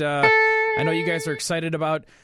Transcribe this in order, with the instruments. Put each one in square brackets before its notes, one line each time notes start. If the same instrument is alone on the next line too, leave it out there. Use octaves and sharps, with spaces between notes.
[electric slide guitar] A4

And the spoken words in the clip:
uh, I know you guys are excited about.